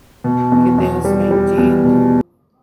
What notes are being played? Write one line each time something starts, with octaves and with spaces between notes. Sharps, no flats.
B2
E2
E2
G3
G3
E2
B2